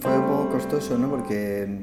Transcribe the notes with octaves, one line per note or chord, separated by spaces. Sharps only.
G3 A3 C4